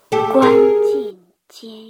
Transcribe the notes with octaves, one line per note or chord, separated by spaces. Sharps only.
G4 A4
G#4 A#4